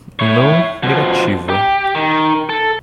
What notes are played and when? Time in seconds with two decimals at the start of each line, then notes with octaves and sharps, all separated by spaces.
0.20 E4 C#5
0.83 B2 F3
1.49 G4
1.95 D#3
2.49 A4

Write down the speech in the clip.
não negativa.